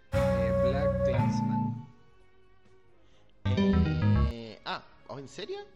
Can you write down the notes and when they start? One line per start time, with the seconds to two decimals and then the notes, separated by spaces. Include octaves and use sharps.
0.13 B1 F2 C#5
1.18 A#2 D3 G#3 A5
3.45 G2
3.57 G3
3.73 E2
3.85 D#3
4.02 G#2
4.15 C#2